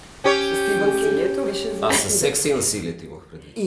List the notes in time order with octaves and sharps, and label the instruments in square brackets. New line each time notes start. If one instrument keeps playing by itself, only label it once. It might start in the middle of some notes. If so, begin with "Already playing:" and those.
[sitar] C#4 G4 C#5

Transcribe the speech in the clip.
С Стивън Кинг пише за... А с секса и насилието имах преди.